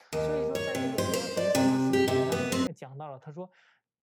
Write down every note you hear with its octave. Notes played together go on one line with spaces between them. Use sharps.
D#2
C#5
C3
C5
C5
D5
C3
G4
C3
B3
C4